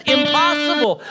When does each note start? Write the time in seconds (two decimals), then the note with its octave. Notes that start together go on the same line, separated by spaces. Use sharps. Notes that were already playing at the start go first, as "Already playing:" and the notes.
0.08 D4
0.25 D4